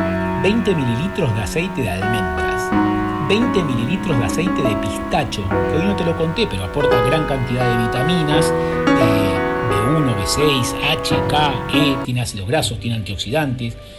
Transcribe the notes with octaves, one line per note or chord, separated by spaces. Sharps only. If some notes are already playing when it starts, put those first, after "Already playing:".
Already playing: F#2 F#3 E4
F#4
F#4
G#2 F#3 F#4
C#4
C#4
C#4
C#4
E4
F#2 E3 F#4
B4
G#4
F#4
F#4
E2 E3
B3
C#4
E4
F#4
G#4
C#4
F#2 C#3 E3 C#4
C#4
E4